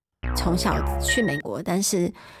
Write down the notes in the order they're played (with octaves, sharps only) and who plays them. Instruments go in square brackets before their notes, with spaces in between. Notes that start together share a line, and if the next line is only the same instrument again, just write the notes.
[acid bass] B1
C#2
[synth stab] A#6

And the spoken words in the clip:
从小去美国，但是